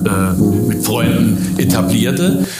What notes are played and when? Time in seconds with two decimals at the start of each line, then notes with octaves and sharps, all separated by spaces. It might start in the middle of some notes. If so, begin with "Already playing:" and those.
Already playing: G#1 F#2 F3
0.39 G#2 F3 B3 F4 G#4
1.02 G#1 F#2 F3
1.64 F#2 C#3 F3
2.27 C#3 F#3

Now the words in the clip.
äh, mhm. mit Freunden etablierte.